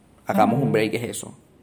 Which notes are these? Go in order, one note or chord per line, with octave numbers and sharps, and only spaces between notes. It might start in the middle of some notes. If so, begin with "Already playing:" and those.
G3
C4
A#3
D3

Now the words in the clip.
Hagamos un break es eso.